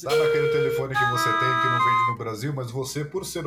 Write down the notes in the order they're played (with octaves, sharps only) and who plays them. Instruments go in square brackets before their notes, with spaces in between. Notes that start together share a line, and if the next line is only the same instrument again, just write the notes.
[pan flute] A#4
[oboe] G#5 [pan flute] D#6
[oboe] E4
C6